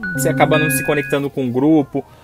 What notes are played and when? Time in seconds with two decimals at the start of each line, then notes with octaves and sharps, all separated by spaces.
0.03 F#6
0.15 C#3 C4
0.53 G#6 D#7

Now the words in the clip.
Você acaba não se conectando com o grupo